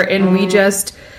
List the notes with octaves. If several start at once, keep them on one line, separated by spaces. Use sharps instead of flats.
F#3